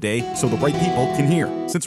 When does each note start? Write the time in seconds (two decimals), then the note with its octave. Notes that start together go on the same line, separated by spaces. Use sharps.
0.19 G#3 E4 F#4
0.34 E3 D#4 F4
0.47 E4 F#4
0.56 E3 F4 G4
0.74 B3 E4 F#4
0.92 G#3
1.10 E3
1.28 E3
1.46 B3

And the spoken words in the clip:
day so the right people can hear. Since